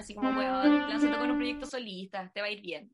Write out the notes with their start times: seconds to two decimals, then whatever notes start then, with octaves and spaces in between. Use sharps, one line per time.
0.23 C4
0.64 D4
1.03 D4